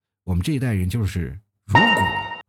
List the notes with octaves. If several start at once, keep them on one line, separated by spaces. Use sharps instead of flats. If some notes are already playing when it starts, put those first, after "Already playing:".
A#5